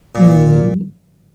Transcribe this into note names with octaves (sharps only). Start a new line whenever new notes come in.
A#2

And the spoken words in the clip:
mm,